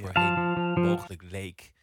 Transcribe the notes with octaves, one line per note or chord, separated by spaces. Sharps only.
F3 F5 A5
F3
F3
F3